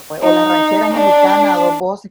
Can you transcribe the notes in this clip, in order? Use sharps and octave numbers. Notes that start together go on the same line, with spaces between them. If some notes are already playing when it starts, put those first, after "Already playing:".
D#4
D4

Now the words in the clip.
pues. O las rancheras mexicanas dos voces